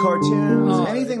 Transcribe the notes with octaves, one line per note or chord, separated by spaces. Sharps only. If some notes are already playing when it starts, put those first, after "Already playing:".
Already playing: G3 C6
D3
A#3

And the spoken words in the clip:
cartoons, Oh, anything